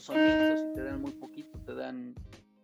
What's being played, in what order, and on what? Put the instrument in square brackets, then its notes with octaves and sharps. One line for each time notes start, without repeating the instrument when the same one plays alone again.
[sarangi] D#4